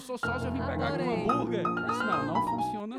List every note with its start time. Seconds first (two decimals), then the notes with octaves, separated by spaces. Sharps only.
0.23 F1 F6
0.41 F1
0.58 F1
0.76 D#3
0.93 F3
1.12 B1
1.29 A#2 D#6
1.47 F3
1.65 A#1 D#6
1.77 F6
1.83 A#1
1.89 D#6
2.00 A#2 F6
2.12 D#6
2.17 A#1
2.35 B1 B5
2.47 A#5
2.53 B1
2.58 G#5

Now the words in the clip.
sou sócio, eu vim pegar aqui um Adorei. hambúrguer? Eu disse, não, não funciona